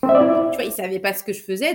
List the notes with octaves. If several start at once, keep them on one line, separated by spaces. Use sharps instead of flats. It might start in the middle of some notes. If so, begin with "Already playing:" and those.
C4
E5
D5
E4